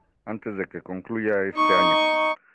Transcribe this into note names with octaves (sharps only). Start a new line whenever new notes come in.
D#4 C#6